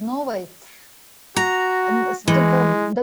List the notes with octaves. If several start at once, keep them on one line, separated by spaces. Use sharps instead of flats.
F#4 A#5
E3 G#3